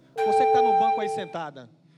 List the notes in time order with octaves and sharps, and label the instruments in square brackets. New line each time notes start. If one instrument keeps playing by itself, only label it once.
[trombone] A4 [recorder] G5